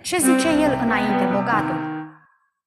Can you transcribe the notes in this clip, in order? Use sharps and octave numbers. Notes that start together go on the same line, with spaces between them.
G3 C4
C2
C3
C3 B3
G3
C3
D#3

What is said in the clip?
Ce zice el înainte, bogatul?